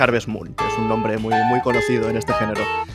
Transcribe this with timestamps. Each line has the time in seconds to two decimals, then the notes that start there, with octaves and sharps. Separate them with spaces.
0.58 G#4 A4 D6
1.31 F#5 G5 A5
1.70 G#4 A5
2.28 A#4 D#5 G#5
2.55 A4 A#4 C#6